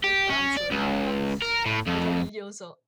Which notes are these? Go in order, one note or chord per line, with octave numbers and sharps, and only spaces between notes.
G4
C#4
D5
C#2
A#4
A2
F2